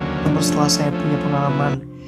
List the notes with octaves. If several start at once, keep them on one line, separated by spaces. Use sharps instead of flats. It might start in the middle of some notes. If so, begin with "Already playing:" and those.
Already playing: D#2 D3 F#3 A#3 C#4
F3 A3 C#4
F3 A3 C#4
B2 F#3 B3 E4